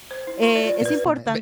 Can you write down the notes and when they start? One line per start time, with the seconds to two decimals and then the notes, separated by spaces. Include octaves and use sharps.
0.11 C5
0.27 E4
0.43 F4
0.56 D5
0.68 D5
0.86 B4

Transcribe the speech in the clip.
Eh, es importante.